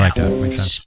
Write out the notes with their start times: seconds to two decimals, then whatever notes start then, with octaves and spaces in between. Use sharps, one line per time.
0.16 B2
0.22 G2
0.27 C3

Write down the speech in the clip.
I like that. Makes sense.